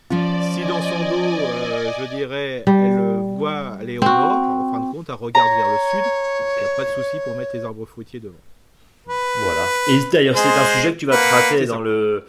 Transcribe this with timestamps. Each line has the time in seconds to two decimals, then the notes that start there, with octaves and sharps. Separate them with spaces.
0.10 F3 C#4 F4 D5
0.55 D5 D#5 G#5
2.67 G3
4.02 C4 F#4
5.35 C#5 A#5
9.07 B4
10.35 G#3 G#4 C5
11.11 A#3 B4 F#5